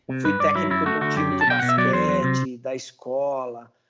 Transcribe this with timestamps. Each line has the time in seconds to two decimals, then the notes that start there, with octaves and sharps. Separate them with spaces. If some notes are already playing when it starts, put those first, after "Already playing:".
0.09 C3
0.24 G2 B4
0.39 G2 D5
0.55 F#3 E4
0.70 F#2 E4
0.86 A3 F#4
1.01 D3 F#4
1.16 F#2 G4
1.32 F#3
1.41 A5
1.47 B2 G5
1.60 B2 F#5
1.69 E5
1.78 F#3 D5
1.93 E2 C5
2.08 F#3
2.24 C3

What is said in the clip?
fui técnico de um time de basquete da escola,